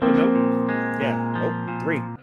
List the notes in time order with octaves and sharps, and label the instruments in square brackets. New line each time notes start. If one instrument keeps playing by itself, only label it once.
[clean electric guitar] F3 [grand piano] A#3 C4
[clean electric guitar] A#2
G#3
A#2
F3
A#2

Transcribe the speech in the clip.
But nope. Yeah, nope. Three.